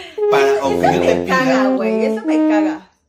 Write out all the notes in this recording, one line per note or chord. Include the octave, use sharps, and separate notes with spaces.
G#4
F2
C4
A3
D#4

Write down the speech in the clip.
para eso, o que eso yo me te caga, pida. güey. Eso me caga.